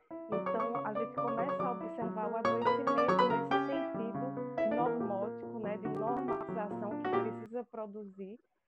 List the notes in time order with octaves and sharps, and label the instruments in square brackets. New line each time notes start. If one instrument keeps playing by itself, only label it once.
[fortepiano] E4
F#3 D5 D6
C#5 C#6
B3
C#5 C#6
C#3 C#5 C#6
B3 D5 D6
C#3 D5 D6
C#5 C#6
F#3 C#5 C#6
C#5 C#6
F#3 D5 D6
E4
F#3
A#3
A#2 C#5 C#6
A#5
A#3 B4 B5
C#4 C#5 C#6
D5 D6
F#3 C#5 C#6
B4 B5
C#3 A#4 A#5
C#4 G4 G5
E4
G3
C#3
B3
E4 E5
D4 D5
E3
A#3 A#4
A#2 G4
A#3
A#2
F#3
D3 F#4
G4
C#4 G4
F#4
E4 G4
F#3
A#2
D4
F#4
A#2 G4